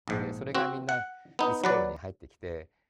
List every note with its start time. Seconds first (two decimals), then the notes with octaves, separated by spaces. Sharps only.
0.08 A#1 G#2
0.55 C4 F#4
0.89 F#5
1.39 B3 D#4
1.64 F#3 B4 D5